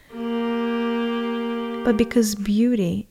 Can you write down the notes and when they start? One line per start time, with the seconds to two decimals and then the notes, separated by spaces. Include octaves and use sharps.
0.14 A#3 G4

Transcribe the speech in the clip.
But because beauty